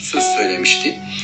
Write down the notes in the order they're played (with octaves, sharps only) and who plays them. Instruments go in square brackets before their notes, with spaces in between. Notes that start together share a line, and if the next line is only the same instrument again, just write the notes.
[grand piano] F#4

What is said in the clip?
söz söylemişti.